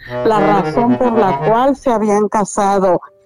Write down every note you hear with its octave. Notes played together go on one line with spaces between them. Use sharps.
B2
D#3
E3
D#3
C#3
B2
A#2
B2
C#3
D#3